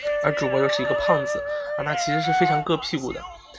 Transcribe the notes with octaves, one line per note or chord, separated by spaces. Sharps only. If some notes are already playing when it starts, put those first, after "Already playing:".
D5
F5
F#5